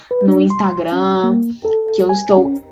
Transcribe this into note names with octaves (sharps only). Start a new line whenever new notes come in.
B4
D4
C6
C#4
A#3
A4
G#5
C#4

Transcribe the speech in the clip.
no Instagram, que eu estou